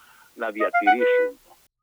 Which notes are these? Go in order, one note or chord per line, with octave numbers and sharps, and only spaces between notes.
D#5
F5
F#5
B4